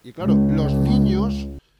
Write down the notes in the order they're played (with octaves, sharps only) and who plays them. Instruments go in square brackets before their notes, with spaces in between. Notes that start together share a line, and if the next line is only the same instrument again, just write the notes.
[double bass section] C#2